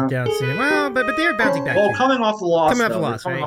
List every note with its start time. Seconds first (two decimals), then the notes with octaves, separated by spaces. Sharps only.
0.26 G#4 A4
0.42 B4
0.71 G4
0.99 D#5
1.40 C#4 C5 A5 B5
1.69 G#5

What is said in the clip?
the letdown syndrome. Well, but but they're bouncing back. Well, too. coming off the loss, coming off though, they're loss, coming right?